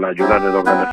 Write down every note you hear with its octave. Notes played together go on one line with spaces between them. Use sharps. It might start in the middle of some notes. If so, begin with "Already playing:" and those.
F#3 C4 E4 G4
F#3 B3 C4 E4 B4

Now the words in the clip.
la ayuda de dos grandes